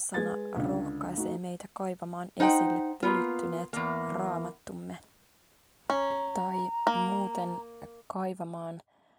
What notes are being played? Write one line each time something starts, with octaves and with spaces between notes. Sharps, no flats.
G#3 B4 G#6 A6
C#2 D3
A3 D#4 F#4
D#4 C5 F#5 G5
A#3 B3 F4
E2 A#3
C#4 A#5
A#3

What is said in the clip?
sana rohkaisee meitä kaivamaan esille pölyttyneet raamattumme tai muuten kaivamaan